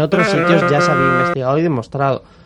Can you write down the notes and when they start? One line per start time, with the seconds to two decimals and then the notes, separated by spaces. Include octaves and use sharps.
0.12 G3
0.18 A3
0.27 G3
0.36 E3
0.44 F3
0.53 G3
0.61 F3
0.78 F3